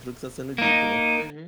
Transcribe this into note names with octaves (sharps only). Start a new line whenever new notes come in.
A#3 D#4